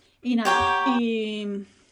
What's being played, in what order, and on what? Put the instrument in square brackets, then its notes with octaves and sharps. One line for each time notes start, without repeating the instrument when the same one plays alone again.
[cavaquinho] G4 C#5 G5 [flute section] F#5 A#5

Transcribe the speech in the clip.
Y nada, y,